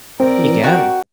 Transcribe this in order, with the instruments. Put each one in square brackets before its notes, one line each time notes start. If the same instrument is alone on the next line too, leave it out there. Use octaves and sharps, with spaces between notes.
[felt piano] C4 [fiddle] A#4 D5
[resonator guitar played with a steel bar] F#4 G5